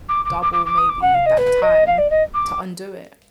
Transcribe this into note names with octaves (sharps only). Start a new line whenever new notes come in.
D6
D6
D6
D6
D6
D#6
D6
F#5
F5
D#5
B4
D#5
F5
D5
D#5
D6